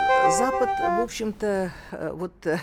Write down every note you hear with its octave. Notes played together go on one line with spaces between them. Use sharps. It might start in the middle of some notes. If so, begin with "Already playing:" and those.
Already playing: G5
C5
G4
C5
G4
G5
F4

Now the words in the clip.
Запад, в общем-то, э, вот